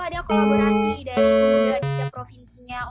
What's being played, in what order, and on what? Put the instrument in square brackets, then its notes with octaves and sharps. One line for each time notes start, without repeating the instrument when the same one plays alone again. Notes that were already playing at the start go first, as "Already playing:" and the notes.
[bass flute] G#3 [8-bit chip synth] A4 G#5
[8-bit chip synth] A3 A4 [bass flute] C#5
[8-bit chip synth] C#3